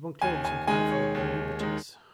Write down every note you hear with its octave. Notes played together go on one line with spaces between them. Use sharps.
D#2 G#5
G#5
D#3 G#3 G#5
C#5
D#2
D#3 G#3